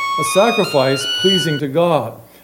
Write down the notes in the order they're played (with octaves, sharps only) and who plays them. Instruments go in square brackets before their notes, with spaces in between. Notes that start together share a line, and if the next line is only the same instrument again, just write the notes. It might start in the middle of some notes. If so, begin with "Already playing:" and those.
Already playing: [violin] C#6
D#6
F6
F#6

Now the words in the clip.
a sacrifice pleasing to God.